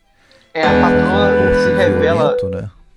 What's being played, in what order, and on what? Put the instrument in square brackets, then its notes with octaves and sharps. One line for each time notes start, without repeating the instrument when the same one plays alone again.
[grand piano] E2 [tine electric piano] G#3 D4 G#4 [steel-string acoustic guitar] B3 [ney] B4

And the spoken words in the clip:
É, a patroa um aborto se revela, violento, né?